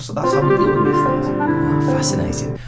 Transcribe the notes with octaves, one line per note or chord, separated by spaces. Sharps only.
C4 F4
G4
G3 F4
G4
F4
D2 G4
F4
D3 G4
F4
C4
G3
D4
D2 E4
D3
C4
G3
D2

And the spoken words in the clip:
So that's how we deal with these things. Wow, fascinating.